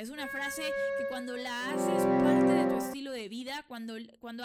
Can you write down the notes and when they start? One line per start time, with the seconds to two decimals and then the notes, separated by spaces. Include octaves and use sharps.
0.19 C#5
1.65 C3 F3 G3 C4 G4 C#5